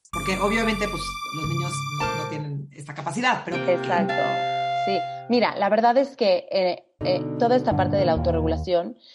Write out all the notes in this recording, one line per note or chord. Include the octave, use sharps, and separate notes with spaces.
F#1 D6
G#2 C#3
A#2 G#3 A#4 C5 A5
C3 A#3 G5
F5 A5
B2 D3 D#4
E2 G2 A#2 D3
A#2 E3 A#3
D#2